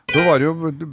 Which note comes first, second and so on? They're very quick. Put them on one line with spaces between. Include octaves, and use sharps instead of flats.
B4 G5 A#4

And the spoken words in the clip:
Så var det jo